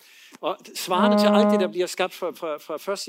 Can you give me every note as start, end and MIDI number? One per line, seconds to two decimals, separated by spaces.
0.92 1.68 56